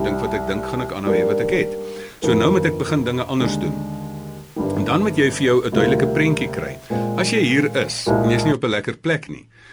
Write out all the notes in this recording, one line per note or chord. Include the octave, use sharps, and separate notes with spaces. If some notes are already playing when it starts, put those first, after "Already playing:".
Already playing: C2 C3 G3
G#2 G3 A#3 D4
G1 F2 D#3 A#3
D#2 D3 G#3 D#4
G1 G2 D#3
D2 C3 G3 A#3 F4
A#2 G#3 C4
C2 A#2 G#3 C4 D#4